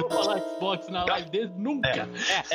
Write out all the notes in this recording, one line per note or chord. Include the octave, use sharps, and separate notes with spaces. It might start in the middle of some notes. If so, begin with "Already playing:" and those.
D#4 E4 A4 A#4 C5